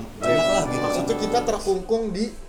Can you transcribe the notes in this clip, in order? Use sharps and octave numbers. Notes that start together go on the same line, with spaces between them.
B2 G3 B3 D4 E5
D5
A4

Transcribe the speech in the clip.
banyak lah gitu kan. maksudnya kita terkungkung di